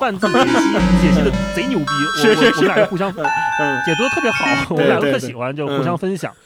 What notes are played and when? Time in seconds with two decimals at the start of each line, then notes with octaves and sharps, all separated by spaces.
0.22 F4 F#6
0.47 C#4 D#4 E4
0.79 G#1 F3 F#3
1.33 G3
1.87 C#6 E6 G6
3.24 G#5 A5 F#6 A6 E7
3.52 G6
3.87 D#7 G7
4.02 C#6 E7
4.34 F6 C#7 D#7
4.46 C#4 A#6 F#7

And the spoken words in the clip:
万字解析 解析的贼牛逼，我 是是我我们俩就互相嗯解读的特别好，我们俩都特喜欢，就互相分享。